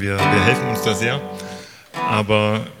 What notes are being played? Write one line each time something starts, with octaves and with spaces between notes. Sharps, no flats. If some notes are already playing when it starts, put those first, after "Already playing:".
F#2 D3 G3 B3
F#2 E3 B3